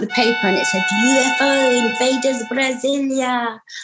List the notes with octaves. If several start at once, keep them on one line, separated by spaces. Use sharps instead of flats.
F#5 A5